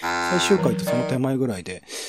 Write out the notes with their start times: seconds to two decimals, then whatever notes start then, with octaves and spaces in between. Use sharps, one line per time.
0.03 F2
0.58 E3 F#3
0.87 D#3 D5 D#5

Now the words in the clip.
最終回とその手前ぐらいで